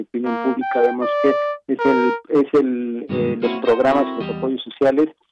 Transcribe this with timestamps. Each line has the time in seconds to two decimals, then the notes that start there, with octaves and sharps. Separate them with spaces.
0.25 A#3
0.61 G5
1.02 D5
1.79 A#4
3.09 G2 B2 D3 D#3 G#3
3.42 A#3 C4 C#4 E4 F#4
3.65 C5 D#5 F#5 C6
3.88 C4 E4 F#4 A4 A#4
4.20 E2 G3 G4 D#5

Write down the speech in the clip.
opinión pública vemos que es el es el eh, los programas los apoyos sociales